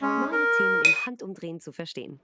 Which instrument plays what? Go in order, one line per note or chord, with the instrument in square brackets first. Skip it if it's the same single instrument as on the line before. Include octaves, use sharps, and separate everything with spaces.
[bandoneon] G#3 C#4
A#4
[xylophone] D#7